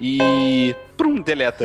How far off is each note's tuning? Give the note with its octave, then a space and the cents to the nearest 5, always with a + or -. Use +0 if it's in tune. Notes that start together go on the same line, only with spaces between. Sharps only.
C5 -15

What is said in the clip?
E. Prum, deleta.